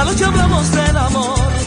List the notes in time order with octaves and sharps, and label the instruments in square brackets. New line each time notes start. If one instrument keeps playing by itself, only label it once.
[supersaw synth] E2